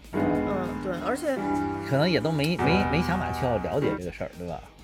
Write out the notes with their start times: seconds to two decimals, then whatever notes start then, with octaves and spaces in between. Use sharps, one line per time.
0.13 G2 D#3 G#3 B3
1.36 G2 E3 G3
2.59 E2 B2 G3 B3
3.82 D#3 G3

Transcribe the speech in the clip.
嗯，嗯，对，而且可能也都没没没想法去要了解这个事儿，对吧？